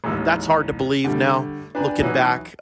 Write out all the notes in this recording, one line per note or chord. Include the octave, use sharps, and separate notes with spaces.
A1 D#2 G#3 E4 E6
D3 G3 A3
D4 B4 G5 G#5 A#5
E3 F#3 C#4 D#4 E4 D#5